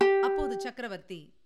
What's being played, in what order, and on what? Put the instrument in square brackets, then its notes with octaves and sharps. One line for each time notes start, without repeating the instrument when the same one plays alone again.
[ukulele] G4